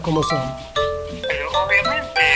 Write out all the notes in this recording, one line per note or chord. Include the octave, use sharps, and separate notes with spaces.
C6
D6
E5 G5 E6
A4 D5 D6
C5
D5 D6
C5
E5 E6
B4 G5 G6